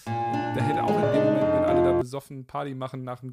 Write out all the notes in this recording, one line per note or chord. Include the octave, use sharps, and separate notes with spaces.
A#2
D4
A#2
G#3
D5
D4 D#4 D#5
F2
F2 F4 F5